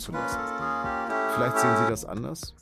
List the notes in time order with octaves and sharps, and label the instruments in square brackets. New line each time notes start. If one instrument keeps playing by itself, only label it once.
[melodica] A#3 C#4 F4 B4
A4
G#4
G4
A3 C#4 E4 G4
G#4
G4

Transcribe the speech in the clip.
zu lassen. Vielleicht sehen Sie das anders?